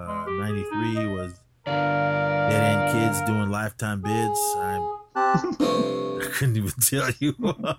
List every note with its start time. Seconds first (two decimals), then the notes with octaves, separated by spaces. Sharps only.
0.07 G#3
0.26 G4
0.49 G#4
0.71 D#4
0.96 D#5
1.67 G2 D3 A#4 D5 F5
4.04 G#4
5.16 C4 G4 A5 F#6
5.60 G2 C3 F3 A3